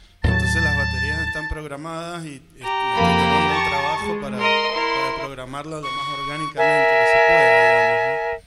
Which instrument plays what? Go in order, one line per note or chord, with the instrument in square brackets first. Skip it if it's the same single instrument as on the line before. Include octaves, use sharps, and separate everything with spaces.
[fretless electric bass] D#2 A2 F#3 [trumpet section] A5
[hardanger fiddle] G4 A#5
[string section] F2 A#3 B5
A5 C#6
G#3
[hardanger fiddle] A#4 D#5 [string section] C6
[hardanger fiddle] E4 A#4
[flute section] C#6
A#4 E5 G#5